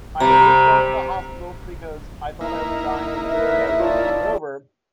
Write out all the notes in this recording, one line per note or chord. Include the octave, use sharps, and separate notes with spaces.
C3 G3 A#5
A#3 D#4 E4 A#5
A#4 B4 E5
F4 C#5 D5 A5